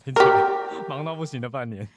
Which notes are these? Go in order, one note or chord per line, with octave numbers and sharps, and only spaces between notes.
G4 A#4